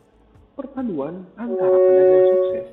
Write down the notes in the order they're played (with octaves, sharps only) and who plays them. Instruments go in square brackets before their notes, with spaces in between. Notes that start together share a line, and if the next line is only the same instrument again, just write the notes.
[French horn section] F#4 C#5